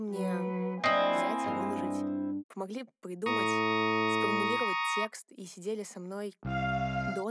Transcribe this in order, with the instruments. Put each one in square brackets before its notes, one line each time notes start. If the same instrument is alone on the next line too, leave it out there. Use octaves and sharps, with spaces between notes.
[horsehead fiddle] F#3 B4
[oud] F#3 D4 [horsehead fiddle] A#3 G#5 [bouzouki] C4 E4 [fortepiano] D#5
[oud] G2 G#3 F4
[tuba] A2 [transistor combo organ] A#5 C#6 D#6
[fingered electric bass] C2 [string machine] F5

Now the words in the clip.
мне взять и выложить помогли придумать, сформулировать текст и сидели со мной до